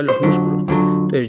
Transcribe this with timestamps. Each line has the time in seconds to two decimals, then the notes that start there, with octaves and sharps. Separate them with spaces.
0.08 C5
0.23 F2 D3 F#3
0.68 F2 D3 F#3